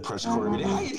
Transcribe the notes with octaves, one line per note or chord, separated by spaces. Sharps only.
F2 A#3
G#3
F1
G3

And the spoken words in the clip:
press corps every day. How you